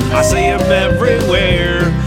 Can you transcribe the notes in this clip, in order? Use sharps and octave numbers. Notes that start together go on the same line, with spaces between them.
D#5
F5
C#5
C5
C5
C5